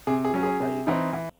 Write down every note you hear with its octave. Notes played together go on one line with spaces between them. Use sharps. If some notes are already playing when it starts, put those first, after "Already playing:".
C3 G#4
G#4
F#3 C#4
G#4
C3
E3 C4 D#4
E3